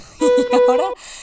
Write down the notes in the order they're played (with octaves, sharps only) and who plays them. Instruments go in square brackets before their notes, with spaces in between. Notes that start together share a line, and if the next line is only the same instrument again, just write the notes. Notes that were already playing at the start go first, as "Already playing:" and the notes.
[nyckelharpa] B4
B4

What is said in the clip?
y ahora